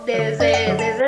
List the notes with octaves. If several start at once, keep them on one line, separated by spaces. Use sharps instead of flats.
D3 F#3
F#2 D5
F#5
D3 F#3
A5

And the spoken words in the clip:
desde, desde